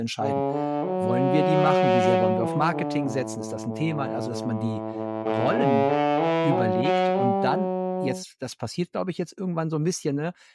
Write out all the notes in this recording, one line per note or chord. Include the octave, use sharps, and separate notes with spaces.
C#3
D3
F#3
E3
D3
A2
A2
A2
A2
A2
A2
C#3
D3
E3
F#3
F#3
G3
F#3